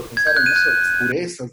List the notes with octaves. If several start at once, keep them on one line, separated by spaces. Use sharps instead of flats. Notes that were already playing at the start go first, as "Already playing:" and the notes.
G#6
G6
F#6
D#7
F#6